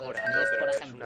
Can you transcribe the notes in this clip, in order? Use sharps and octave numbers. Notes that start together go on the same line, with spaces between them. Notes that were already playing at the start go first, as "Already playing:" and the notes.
E5 A#6
G6
C#5 F#6
G6
C#5